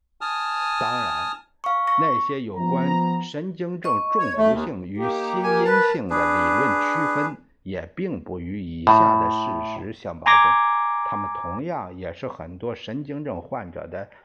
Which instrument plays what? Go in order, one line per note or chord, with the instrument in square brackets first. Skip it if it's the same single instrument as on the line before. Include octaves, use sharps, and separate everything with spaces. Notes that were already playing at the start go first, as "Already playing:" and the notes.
[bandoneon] G#5 A5 D#6 F6
[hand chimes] F5 C#6
C#6 A#6
[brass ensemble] F3 B3 A#5
[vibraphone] D#5 C#6
[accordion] C#5
A3
D#2
[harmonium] A#3 D#4 G4
[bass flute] A#4 [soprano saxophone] G#5
[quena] B4 [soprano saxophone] A5
[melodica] D4 G#4 B4
[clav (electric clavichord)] A2
[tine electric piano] G#5 A#5 C6 D6 G#6 A#6